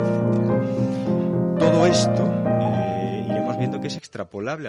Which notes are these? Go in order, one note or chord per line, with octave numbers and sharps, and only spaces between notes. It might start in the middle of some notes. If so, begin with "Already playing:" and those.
Already playing: A#2 F3 G#3 A#4 D5
A#2 F3 G#3
C3 G3 G#4 C5
C3 G3
C3 F3 G#3
C3 F3 G#3
D5
A#2 G#3 C5 D#5
F5
A#2 G#3 C5 D#5
D5 F5
A#2 F3 G#3
A#2 F3 G#3 D#5 G5
G#5
A#2 G3 D#5 G5
A#2 G3
C3 D#3 G3 D#5 G5
C3 D#3 G3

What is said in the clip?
etcétera. Todo esto eh, iremos viendo que es extrapolable